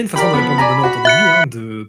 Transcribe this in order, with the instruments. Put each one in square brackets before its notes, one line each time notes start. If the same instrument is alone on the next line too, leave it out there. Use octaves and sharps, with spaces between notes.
[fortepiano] G4 A#4 D5 [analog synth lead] B5
[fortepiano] F3 B3
D5 G#5 A#5
F#4
[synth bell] E5 F#6 C#7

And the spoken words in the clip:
est une façon de répandre du bonheur autour de lui, hein, de